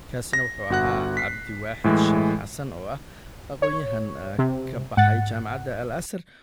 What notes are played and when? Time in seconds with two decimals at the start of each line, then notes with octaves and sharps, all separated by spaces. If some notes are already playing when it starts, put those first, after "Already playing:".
0.33 A#6
0.70 G1 F#4 F#5 F#6
1.17 B6 C7
1.84 A2 E3 G#3
3.62 C#5
4.39 C3
4.97 G#2 F#5 A6